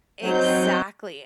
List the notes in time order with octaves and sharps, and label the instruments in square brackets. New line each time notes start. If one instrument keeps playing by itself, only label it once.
[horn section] F#3 [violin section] C4 D#4 G6